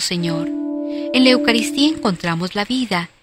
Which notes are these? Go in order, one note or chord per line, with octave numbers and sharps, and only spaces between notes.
D4 E4